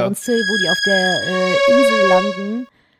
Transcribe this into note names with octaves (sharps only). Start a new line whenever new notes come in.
G#6
C#5